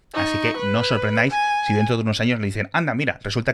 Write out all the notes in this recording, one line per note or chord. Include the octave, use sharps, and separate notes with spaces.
D#4 C#6
B4
G#5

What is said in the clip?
Así que no os sorprendáis si dentro de unos años le dicen, anda, mira, resulta